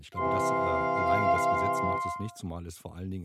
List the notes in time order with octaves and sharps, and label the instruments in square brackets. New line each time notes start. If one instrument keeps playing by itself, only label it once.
[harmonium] C3 E3 [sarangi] F5 [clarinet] C6